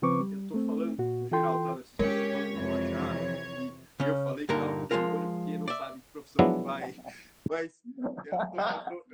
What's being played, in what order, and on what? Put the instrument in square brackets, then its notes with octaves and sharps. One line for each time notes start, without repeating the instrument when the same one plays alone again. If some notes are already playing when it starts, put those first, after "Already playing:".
[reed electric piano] C#3 F3 C4 B4 C#6 D6
G3
A3 C4
A#2 F#4
E3 F4 A4 G5 C6
[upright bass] G#3 [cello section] C#4 G4 [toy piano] A#4 [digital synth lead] C#5
[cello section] F2 C3 E3
[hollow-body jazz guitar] C#3 C#4
G2 A#2 D3 D#4 A#4 A#5
F3 F#3 G#3 F4 A#4
D5 E5
[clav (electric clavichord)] F3 F#3 G#3 B3 D4 E4